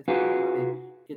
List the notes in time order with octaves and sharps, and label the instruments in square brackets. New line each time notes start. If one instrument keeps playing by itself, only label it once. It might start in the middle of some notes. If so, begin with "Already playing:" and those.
[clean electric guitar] D#4 F4 F#4 G#4 B4 F5